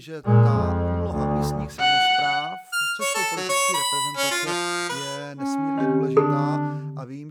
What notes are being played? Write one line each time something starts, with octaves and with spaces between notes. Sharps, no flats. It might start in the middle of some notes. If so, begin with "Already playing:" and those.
A#2 G#3
F2
D2
F#5
F6
C#5
A4
F#3
C#5
B5
C#4
F4
F3
B4
C#4
D#3 C4 G4
D3 D4 A4